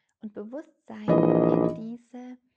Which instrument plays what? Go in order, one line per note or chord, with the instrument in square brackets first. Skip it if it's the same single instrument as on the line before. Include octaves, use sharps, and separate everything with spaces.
[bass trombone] A#1 [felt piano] E3 D#5